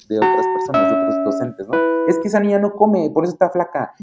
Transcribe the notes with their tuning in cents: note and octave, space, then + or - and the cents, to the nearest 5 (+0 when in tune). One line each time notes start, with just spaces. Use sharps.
F#4 +20 A#5 -40
C#4 +30 E5 -20
E4 +0 B4 +0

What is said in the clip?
De otras personas, de otros docentes, ¿no? Es que esa niña no come, por eso está flaca.